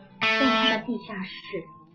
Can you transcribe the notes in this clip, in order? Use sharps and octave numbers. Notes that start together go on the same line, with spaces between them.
A3